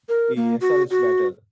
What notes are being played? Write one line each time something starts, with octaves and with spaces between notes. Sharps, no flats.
A#4
A#3
F#4
F#4